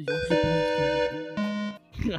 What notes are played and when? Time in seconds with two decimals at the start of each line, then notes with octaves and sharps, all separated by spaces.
0.08 B4 G6
0.30 D#4 B4 D5
1.37 G#3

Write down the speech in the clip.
En plus j'ai pas envie qu'on me retrouve.